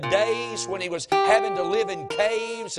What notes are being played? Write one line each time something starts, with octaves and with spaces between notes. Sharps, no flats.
A#2
G4
A#4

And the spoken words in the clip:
days when he was having to live in caves